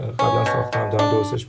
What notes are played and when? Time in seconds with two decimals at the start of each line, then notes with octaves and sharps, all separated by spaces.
0.19 C#4
0.46 B2
0.73 B2
0.99 D4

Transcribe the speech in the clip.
قبلا ساختم دارم درستش